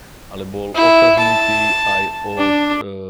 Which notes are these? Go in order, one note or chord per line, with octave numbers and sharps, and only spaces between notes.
E4
A5
D4